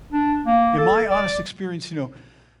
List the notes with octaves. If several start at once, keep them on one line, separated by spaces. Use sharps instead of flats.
D4
A#3
A4
D5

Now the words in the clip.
In my honest experience, you know,